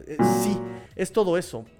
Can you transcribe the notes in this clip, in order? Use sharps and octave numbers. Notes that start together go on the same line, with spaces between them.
A#2 F#3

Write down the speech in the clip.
Eh, sí, es todo eso.